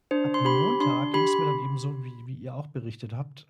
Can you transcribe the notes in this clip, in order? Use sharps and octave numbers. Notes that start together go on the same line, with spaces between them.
D4 C5
C6
G4 B5
D4 C6
G4 B5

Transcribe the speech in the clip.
ab Montag ging es mir dann eben so, wie, wie ihr auch berichtet habt.